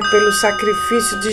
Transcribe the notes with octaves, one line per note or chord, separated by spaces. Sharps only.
D#6 G6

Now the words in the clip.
pelo sacrifício de